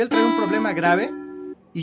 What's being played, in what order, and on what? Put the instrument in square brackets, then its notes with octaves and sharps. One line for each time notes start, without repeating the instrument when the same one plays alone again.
[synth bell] D4 [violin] E4
[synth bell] D4
D4 F#4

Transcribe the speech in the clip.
él trae un problema grave y